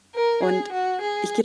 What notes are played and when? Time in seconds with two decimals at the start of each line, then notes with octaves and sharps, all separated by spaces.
0.14 A#4
0.42 G#4
0.72 F#4
1.01 G#4